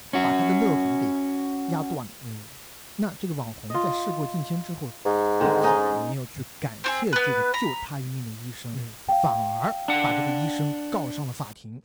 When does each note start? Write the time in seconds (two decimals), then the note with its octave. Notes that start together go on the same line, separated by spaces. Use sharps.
0.13 C#4 F#4
3.70 F4 D#5
5.05 G#2
5.40 D3 D#3 C4
5.63 C#4 D#4 D#5
6.84 C4 F#4 G#4
7.13 B3 B4
7.54 A#5 B5
9.09 F5 G5
9.88 D4 F#5